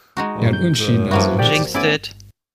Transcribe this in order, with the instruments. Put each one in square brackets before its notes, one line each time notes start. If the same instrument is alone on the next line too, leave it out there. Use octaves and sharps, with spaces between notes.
[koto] G#3 D#4 F#4
[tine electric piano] G6
[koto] F3 A#3 F#4 [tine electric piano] E4 B4
[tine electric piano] G4 D5 G5
[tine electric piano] A3 B3 C#4 [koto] E4 D5 G#5